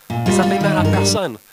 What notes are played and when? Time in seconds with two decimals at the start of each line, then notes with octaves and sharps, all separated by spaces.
0.10 A#2
0.26 G3 F4
0.42 G3 F4
0.61 D#3
0.77 G2
0.85 A#4
0.93 G3